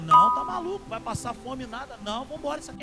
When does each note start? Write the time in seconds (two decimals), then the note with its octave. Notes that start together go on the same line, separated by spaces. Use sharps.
0.11 B5 D#6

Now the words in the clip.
Não, tá maluco, vai passar fome nada. Não, vamos embora, isso aqui